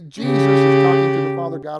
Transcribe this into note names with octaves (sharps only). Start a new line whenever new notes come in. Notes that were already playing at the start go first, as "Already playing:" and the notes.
C#3 G4